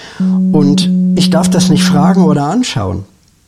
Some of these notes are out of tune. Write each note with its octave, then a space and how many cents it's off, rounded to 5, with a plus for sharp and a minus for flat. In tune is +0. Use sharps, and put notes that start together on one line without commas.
F#3 +15
F#3 -20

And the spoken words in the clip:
Und ich darf das nicht fragen oder anschauen,